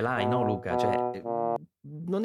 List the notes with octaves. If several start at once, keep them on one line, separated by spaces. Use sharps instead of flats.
B2
B2
A#2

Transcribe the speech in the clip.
l'hai, no Luca? Cioè, eh, non